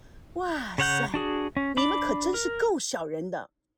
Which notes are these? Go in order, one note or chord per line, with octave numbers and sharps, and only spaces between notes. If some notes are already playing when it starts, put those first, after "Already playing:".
C#3 C#5 F#5 G6
D4 F#4 G#4
C#4
D4 B5 D6
A#4